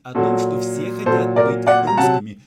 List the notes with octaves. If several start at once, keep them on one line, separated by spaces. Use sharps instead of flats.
A#2 F#3 F#4 A4
A#2 F#3 A4 C5
A#4 D5
D5 F#5
A#5
C3 F#3 F#5 A5